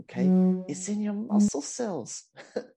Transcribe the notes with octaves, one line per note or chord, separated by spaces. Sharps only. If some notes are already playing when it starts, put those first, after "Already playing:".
F#3
G#3